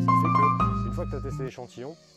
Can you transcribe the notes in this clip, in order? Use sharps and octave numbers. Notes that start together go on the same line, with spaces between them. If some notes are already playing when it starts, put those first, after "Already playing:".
Already playing: A#2 F3 C4
C6
D6
C6
D6
A#1 A2 G3 D#6
D3